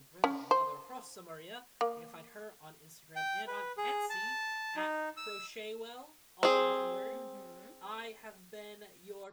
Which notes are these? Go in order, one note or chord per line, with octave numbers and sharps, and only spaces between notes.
C#4
C5
A#3
G5
B4
G#4
A5
D#4
E6
C4 G#4